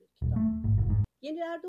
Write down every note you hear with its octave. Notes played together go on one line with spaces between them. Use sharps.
D#1
A3
G#1
F1
G#2